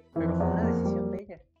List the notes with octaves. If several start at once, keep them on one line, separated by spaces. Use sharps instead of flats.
F2 E3
E2
A#3
G3